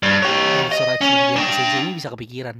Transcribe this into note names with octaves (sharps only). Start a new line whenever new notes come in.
G2
G4 C#5
D#5
C#4
D4 G5